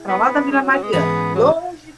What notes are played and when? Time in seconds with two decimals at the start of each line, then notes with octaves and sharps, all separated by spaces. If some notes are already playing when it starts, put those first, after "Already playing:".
Already playing: E4 G#4
0.09 B3
0.51 G#3
0.62 F#3
0.73 F#3
0.83 G#3
0.93 G#2 E3 B3 C#4 G#4 B4
1.35 F#3